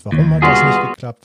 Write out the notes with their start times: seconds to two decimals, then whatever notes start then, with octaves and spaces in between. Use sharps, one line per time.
0.12 D#2
0.42 G3 B3 F4 F#4 G#4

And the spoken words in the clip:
Warum hat das nicht geklappt?